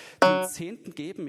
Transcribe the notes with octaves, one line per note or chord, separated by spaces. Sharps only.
F#3